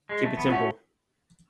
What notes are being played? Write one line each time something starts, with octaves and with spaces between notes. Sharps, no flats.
G#3
A3
B3
A3 C#4 F#4